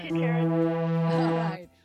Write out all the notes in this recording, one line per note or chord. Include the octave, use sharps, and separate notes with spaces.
E3